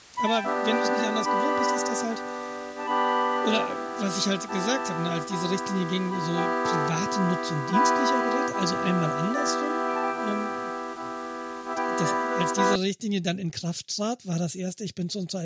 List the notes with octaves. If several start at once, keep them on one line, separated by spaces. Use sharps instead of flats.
B5
A5
G5
B3 D4 G4 E5
G5
A5
D6
B3 D4 G4 B5
B3 D4 G4
A5
B3 D4 G4 B5
B3 E4 G4
B3 E4 G4 A5
B3 E4 G4
B3 E4 G4 B5
G5
A4
B3 E4 G4
B3 E4 G4 B4
B3 E4 G4
B3 E4 G4 D5
E5
G5
A5
G5
B3 E4 G4
B3 E4 G4
E5
B3 E4 G4 G5
D5
B4
B3 E4 G4 B4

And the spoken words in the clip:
Aber wenn du es nicht anders gewohnt bist, ist das halt oder was ich halt gesagt habe, ne, als diese Richtlinie ging, so private Nutzung dienstlicher Geräte, also einmal andersrum, ähm, das, als diese Richtlinie dann in Kraft trat, war das erste, ich bin zu unserer